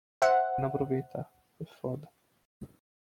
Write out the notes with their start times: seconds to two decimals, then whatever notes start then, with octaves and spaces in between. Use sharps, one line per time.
0.22 C5 E5 F#5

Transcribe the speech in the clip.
não aproveitar. É foda.